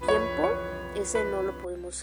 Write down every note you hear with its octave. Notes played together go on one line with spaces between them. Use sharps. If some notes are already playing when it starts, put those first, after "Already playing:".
Already playing: F2 F3 B4
C#5
C#5
B4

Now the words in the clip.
tiempo, ese no lo podemos